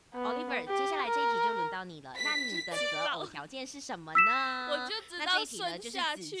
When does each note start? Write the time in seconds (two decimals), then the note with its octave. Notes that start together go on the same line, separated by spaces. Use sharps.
0.14 B3
0.68 G4
1.07 A#4
2.17 B6
2.72 D5
4.15 E6 B6 E7